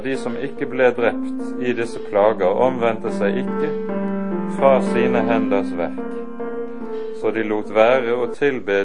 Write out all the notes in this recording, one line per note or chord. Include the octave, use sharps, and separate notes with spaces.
A#3
A#3
C4
A#3
A3
G3
F3
G3
A3
G3
F3
G3
A3
C4
A#3
A#3
A3
A#3
A#3
A#3
A3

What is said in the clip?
de som ikke ble drept i disse plager, omvendte seg ikke fra sine henders verk, så de lot være å tilbe